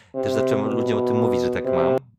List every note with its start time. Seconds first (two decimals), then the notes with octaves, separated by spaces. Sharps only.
0.15 C3
0.65 B2
1.65 C3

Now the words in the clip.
Też zacząłem ludziom o tym mówić, że tak mam.